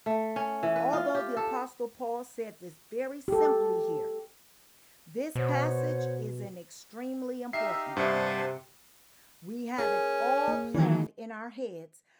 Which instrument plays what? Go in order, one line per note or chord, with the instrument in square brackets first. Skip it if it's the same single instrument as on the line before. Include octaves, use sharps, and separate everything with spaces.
[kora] A3
C#4
E3
B4
F4
G4
A4
[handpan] G4 A4
[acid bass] B2 [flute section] C5 C#5 F#5
[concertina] D#4 G4 F5 [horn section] E5 [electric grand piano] C7
[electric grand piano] G2 D4 [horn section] C3 [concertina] C5 F#5 A5
[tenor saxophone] C#4 [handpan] G#4 A#4
[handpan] A#3
[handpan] D#3 [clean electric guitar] E3 F#3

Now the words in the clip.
Although the Apostle Paul said this very simply here, this passage is an extremely important one. We have it all planned in our heads